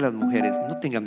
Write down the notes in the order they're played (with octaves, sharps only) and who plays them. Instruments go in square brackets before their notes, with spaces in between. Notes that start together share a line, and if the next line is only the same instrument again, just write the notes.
[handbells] B3
[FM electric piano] D5 F#5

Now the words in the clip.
las mujeres, no tengan